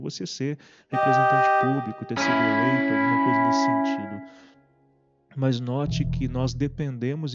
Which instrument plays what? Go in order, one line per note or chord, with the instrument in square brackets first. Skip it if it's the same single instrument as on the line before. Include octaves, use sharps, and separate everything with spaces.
[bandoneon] G4 D#5
[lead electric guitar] C#4 E4
[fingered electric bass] E1 B2 E3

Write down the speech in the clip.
você ser representante público, ter sido eleito, alguma coisa nesse sentido. Mas note que nós dependemos